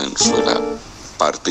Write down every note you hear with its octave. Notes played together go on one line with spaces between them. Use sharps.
A#3 D4 G#4 A4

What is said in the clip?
dentro de la parte